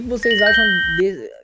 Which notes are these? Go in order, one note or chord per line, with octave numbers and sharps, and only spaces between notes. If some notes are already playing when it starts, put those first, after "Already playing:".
A#6
F#7
A#6
G6
G7